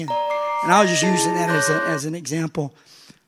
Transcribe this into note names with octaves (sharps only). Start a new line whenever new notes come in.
D5 A#5
D6 C7
D#5 G#6 A#6
E4 G#4 A5
C#5 C6 D6 F#6 G6 A#6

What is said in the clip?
And, and I was just using that as, a, as an example.